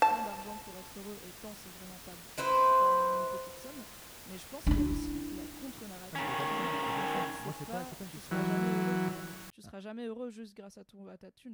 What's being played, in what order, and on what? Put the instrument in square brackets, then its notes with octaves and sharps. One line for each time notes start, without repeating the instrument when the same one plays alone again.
[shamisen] A5
[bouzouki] C4 E4 B4 C5
[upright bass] D4 E4
[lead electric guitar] D#3 C#4
[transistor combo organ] E3 F#3